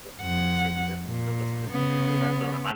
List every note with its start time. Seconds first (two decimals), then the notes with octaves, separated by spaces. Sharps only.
0.22 F2 F#5
1.06 A#2
1.71 C#3 B3